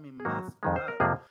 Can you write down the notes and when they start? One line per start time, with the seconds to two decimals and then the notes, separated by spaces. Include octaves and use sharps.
0.20 G#4
0.25 G#2 D#3 F#3 A#3 F#4
0.63 F2 D#3 G#3
0.76 C5
0.88 A#4
1.00 F2 C3 F3 G#3 A#3 G#4